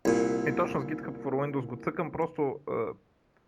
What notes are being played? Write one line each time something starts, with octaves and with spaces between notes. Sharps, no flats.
C2 A#2